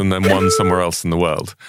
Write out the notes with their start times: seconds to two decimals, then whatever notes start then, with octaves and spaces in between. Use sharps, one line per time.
0.23 A4
0.29 D5
0.34 C#4
0.39 A4